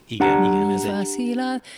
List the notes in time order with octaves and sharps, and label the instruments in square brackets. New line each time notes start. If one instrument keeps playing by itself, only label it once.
[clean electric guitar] D4 G4 F#5 A5 A#5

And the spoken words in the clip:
Igen, igen. ez egy...